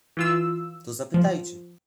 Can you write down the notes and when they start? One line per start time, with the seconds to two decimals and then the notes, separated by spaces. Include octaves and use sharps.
0.17 E3 F4 E6
1.14 F3